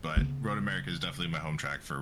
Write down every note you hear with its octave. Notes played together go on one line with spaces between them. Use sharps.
C#3 B3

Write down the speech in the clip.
but Road America is definitely my home track for